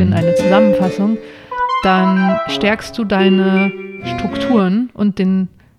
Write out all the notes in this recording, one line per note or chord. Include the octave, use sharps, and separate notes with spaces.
D4 C5
D4 C5 D#5
D4 A4 C#5 D#5
B4
C6
E6
E4
G5
E5
C#3
G3 F#4 F7
D7
F2 B2 F4
A3 C#4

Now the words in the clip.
in eine Zusammenfassung, dann stärkst du deine Strukturen und den